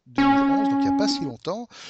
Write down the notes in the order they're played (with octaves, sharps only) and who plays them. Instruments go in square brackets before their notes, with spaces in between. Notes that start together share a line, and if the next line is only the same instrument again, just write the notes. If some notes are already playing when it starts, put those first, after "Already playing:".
[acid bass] C#4